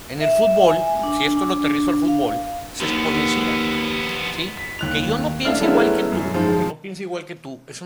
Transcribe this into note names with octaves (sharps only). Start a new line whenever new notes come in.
E5
G#5
D4
D4
F5
D#2 F3 B3
B6
D#2 F#6 F7
A3 D4 E4 F5 F6
F#3 G#3 A3 B3 C#4 E4
F#2
G#2 D#3 F3 G#3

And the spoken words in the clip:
En el fútbol, si esto lo aterrizo al fútbol, se exponencia. ¿sí? Que yo no piense igual que tú, o que no piense igual que tú, eso